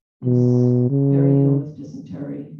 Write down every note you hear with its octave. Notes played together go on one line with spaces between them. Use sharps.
B2
C#3